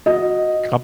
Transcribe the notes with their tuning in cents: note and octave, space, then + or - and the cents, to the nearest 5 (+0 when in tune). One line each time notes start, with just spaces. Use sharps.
F#4 -20 D#5 +0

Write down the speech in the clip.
Gerade